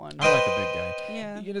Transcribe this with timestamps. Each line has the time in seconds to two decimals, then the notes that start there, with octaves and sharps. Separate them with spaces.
0.22 B4 C5 D#5 G5 C6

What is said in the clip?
one. I like the big guy. Yeah. You know,